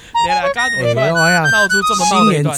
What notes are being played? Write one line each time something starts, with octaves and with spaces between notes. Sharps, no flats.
A#5
G#5
C#5
A#6
D5
E5
F#6
G6
F#6
D#6
G#5
D#6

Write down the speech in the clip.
一下，刚刚怎么突然闹出这么闹的一段？